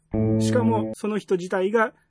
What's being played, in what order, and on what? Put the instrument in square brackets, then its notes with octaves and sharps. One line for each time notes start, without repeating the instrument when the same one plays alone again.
[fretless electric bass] A2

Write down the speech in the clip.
しかもその人自体が、